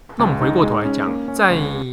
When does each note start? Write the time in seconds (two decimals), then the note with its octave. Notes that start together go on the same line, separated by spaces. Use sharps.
0.19 C#2
0.41 D#4
0.63 G#3
0.85 C#4
1.07 A#3
1.28 C#4
1.50 C#2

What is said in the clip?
那我们回过头来讲，在